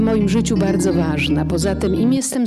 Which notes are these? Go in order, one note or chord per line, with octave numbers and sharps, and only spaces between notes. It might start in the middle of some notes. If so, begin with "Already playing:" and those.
Already playing: C#2 C#3 F3 C#4
C#2 C#3 F3
D#2 C#3 F3 D#4
F4
C#4
D#2 C#3 F3 C#4
D#2 D#3
D#2 D#3 A#3
A#3
C#3 F3 C#4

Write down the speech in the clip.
moim życiu bardzo ważna. Poza tym, im jestem